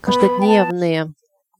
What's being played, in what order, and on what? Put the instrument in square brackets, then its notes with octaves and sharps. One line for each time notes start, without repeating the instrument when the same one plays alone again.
[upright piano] B3 [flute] B5
[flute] G5
A5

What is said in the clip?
каждодневные